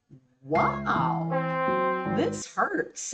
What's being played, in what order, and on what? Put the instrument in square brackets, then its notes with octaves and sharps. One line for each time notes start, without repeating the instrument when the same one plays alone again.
[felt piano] C#2 E5 C7
E3
[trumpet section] C4
[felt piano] F#3
G#1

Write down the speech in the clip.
wow, this hurts.